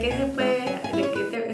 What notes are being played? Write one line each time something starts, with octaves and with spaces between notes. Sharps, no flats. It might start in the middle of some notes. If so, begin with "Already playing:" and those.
B2 G#5
G#3 C#4 E4
F#3 G#5
G#5
E4
C#4 C#5
B4